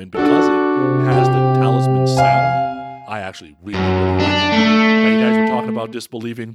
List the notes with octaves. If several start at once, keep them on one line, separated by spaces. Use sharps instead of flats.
D4 F#4 A4
C3
G4
F5 G#5
F#2
D4
A3